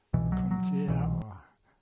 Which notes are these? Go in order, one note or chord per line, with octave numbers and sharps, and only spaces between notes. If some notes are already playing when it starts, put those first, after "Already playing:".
C2 B2 E3
F#3
F#3
C2 B2 E3